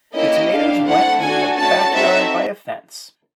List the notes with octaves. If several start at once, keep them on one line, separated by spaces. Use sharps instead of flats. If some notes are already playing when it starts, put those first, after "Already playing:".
A#3 C#4 E4 G4 D#5
D4 G4 F5
A3 C4 E4 A4 F#5
D4 F#4 A4 G#5
A3 C#4 F#4 A5
C4 D#4 F#4 A4 E5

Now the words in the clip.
The tomatoes went in the backyard by a fence.